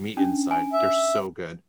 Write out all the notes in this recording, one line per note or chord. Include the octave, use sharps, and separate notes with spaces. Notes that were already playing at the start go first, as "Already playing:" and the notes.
C#4 D4
G#5
E5